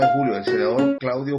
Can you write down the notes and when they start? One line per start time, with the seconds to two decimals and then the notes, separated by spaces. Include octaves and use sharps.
0.02 F5
0.47 F#4
0.79 C#4